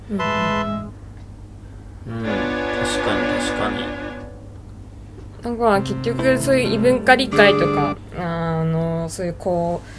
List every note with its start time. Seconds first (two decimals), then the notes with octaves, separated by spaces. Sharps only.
0.19 A1 G#3 B4 E5 A5 C6
2.24 B3 D4 F4 C#5 G#5 A5
5.75 C3
6.19 A3 E4 C5
6.65 G3 A3
7.33 D3 D4 G#4 D6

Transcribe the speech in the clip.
うんうん。うん確かに確かに。なんか結局そういう異文化理解とかあのそういうこ